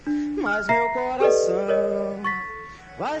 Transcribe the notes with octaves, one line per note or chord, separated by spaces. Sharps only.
D4
F6
E5 A#5 A#6 C7
G4 A4 B4 D5 D#5
A#4 C#5 D#5
C#6 A6 B6